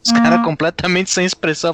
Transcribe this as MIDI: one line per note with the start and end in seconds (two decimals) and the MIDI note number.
0.08 0.42 58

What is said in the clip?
Os caras completamente sem expressão.